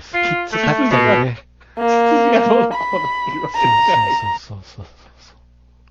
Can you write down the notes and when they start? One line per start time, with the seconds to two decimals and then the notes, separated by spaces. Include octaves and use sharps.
0.13 F4
0.51 A3
0.90 B2
1.79 A#3
2.74 B5
3.56 A#5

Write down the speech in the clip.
きつかったですね。血筋がどうのこうのって言わそうれるじゃないですそうそうそう